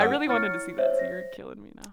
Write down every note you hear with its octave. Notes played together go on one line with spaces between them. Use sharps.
F#5
E4 C#5 C#6 F6 A6 C#7
C5 C#5 E5
A#6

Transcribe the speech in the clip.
I really wanted to see that, so you're killing me now.